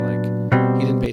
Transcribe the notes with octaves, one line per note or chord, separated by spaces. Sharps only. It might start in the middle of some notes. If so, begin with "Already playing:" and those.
Already playing: A#2 F#3 B3 D4
B2 G3 C4